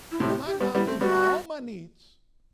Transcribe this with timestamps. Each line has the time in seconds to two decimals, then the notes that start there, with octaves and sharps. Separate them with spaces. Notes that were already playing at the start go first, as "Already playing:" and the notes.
0.11 E4
0.20 A2 C3
0.29 G4
0.47 G4
0.60 G3 B3
0.75 G3 B3 E4
0.87 A3 C4
1.01 G3 B3 F#4